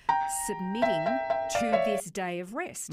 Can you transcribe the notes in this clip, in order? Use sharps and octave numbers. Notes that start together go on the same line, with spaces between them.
G5 A#5
E5 G5
E5 G5
E5 G5
D5 F5
C#5 E5